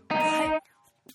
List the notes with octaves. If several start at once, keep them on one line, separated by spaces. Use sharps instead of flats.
D#4